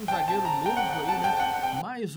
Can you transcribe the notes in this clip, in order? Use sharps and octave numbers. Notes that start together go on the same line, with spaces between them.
G5
A5
A5
A#5
G5
F#5
F#5
A5
G5
F#5
G5